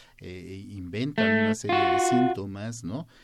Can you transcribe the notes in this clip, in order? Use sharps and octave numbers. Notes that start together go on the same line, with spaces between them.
A3
F4 F#4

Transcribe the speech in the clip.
eh, inventan una serie de síntomas, ¿no?